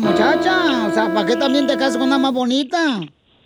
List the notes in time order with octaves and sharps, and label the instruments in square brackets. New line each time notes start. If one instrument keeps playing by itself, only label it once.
[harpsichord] A#1 F2 F3 [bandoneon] E4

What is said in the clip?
muchacha? O sea, ¿para qué también te casas con una más bonita?